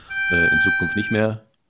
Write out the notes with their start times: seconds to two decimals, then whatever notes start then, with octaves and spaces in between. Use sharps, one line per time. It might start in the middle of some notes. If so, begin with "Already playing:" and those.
0.10 G5